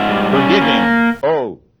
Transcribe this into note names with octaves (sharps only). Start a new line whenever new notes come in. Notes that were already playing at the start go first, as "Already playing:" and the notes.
Already playing: G#2 E5
G3
C#4
A#3